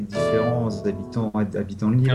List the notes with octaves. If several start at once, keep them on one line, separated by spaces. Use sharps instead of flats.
E2 B2 A3 E4 D5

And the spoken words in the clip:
différents habitants, habitants de l'île.